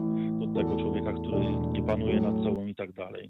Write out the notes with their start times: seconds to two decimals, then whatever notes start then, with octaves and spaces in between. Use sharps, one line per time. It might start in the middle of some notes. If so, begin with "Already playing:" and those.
Already playing: A1 A2 E3
0.55 E2 E3 A3 F#4 A4
1.31 E1 E2 B2 A3 D4
2.07 A2 F#3 A3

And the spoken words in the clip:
do tego człowieka, który nie panuje nad sobą i tak dalej.